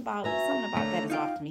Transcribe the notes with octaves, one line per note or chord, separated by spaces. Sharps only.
F#4 B4 E5 G#5 A#5
D3 A3 A#3 C#5
D#4 F4 F5 G5